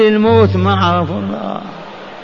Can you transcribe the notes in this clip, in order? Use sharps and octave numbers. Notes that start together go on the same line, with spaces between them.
G2